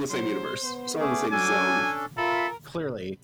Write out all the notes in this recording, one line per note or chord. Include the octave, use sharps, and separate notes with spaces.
F#3 C5
B3
A3 C#4 G#4 D6
F#3 C#4 D4 A4 G#5
F4 A4 A#4 E5 B5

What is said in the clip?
the same universe. It's all in the same zone. clearly,